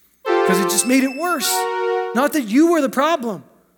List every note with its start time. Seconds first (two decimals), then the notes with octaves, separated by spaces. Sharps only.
0.24 F4 G4 A4 C5
0.76 E7
1.40 F#4 A#4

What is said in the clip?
because it just made it worse. Not that you were the problem.